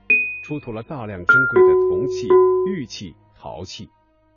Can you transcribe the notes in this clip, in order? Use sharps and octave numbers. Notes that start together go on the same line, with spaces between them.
D#7
F6
F#4
F#4